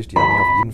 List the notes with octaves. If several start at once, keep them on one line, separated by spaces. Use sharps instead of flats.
B5